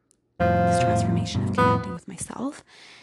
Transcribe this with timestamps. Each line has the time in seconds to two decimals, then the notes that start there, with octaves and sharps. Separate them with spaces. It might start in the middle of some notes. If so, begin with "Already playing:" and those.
0.40 F2 A2 F3
0.80 B2
0.87 F2 A2
1.35 G2 B2
1.58 F2 A2 B3